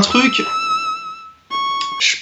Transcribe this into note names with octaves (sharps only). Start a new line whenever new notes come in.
E6
C#6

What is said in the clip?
truc. Je